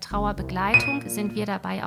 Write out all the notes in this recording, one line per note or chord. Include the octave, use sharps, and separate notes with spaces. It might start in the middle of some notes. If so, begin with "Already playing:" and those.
F#1
C2
A#2 D#7